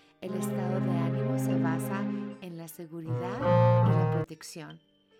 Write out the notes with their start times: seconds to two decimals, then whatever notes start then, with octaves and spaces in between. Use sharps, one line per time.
0.22 C3 G#3 C4
3.07 B2
3.42 A#2 F3
3.86 D#3